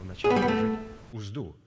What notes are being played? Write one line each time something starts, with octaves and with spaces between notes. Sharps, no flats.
G#4
B3
G3
B3
A3